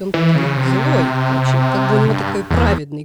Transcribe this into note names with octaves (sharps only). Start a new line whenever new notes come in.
E3
C#3
C3
G2
E2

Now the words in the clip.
он такой злой очень. Как бы у него такой праведный